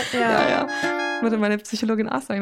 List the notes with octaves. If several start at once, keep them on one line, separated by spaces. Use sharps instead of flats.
F5
E5
D4 F4 D5
G#5
D4 F4
G#5